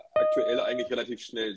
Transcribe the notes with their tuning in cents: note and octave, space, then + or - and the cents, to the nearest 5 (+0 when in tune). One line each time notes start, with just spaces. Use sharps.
D#5 -10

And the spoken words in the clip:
aktuell eigentlich relativ schnell.